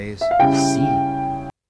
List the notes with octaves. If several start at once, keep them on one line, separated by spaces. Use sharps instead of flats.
E5
F5
C#3 G3 C#4 E4 G5